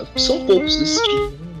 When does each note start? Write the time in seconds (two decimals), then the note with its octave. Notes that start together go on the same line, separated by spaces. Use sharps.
0.16 C4
0.57 C4
0.61 D#4
0.98 A#4
1.06 G#4